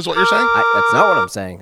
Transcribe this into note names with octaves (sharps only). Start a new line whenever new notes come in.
A#4 D6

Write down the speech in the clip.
Is what you're saying? I, that's not what I'm saying.